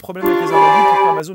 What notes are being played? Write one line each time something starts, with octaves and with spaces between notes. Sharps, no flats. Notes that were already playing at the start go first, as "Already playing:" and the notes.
D4 F4 G4 C#6
G4 C5 D5 G#5 B5